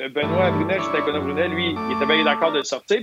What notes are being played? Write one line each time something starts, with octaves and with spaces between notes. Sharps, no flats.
G2 E3 A3
D4 E4 C#5
F#2
A3 D6
D4 A#4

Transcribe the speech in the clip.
Benoît Brunet, j'étais avec Benoît Brunet, lui, il était bien d'accord de le sortir.